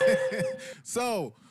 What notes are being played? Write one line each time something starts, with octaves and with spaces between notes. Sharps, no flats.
C5